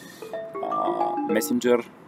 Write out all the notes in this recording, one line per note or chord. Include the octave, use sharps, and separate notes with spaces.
A4
E5
G4
D6
F4
G#5
D4
A#4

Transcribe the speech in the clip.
а, Messenger,